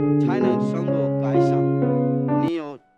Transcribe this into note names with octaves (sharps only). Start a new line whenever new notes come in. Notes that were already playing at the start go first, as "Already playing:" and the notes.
Already playing: D3 G#4
B2
G#3
C#3
C#4
F4
B3
D4